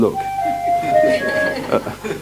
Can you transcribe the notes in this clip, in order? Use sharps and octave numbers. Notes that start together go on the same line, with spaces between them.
G5
F5
F5
D#5
C#5